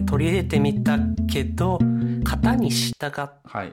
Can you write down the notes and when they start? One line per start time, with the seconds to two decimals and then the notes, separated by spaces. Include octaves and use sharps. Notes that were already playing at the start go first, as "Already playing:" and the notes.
Already playing: E2 G3
0.13 B2
0.34 E2
0.55 B2 G#3
0.76 B2
0.86 A3
0.97 E2
1.17 E2 A3
1.39 E2
1.59 B2
1.80 B2 A#3
2.01 B2
2.22 C#2
2.43 B2 A#3
2.64 B2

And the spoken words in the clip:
取り入れてみたけど、型に従っはい。